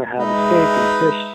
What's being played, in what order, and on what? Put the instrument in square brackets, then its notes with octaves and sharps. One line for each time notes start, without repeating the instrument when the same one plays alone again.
[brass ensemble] G#3 E5 [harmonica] D#4 B4